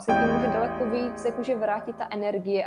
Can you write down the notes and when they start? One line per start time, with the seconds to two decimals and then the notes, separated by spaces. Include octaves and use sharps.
0.08 A1 E2 G#3 G5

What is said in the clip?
se tím může daleko víc jakože vrátit ta energie